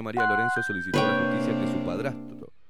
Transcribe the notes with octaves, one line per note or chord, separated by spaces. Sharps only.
F#5 C6 F#6
G6
C3 A#3 D4 B4 C#5 G5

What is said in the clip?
María Lorenzo solicitó a la justicia que su padrastro,